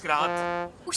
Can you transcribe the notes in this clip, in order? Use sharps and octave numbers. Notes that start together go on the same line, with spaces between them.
F3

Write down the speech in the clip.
krát. Už